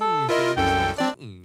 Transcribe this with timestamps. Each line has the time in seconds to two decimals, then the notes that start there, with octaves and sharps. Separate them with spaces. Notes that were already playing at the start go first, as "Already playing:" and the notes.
0.01 A4
0.29 E4 F4 A#4 D#5
0.57 C2 F#2 A4 G5
0.98 C4 D4 D5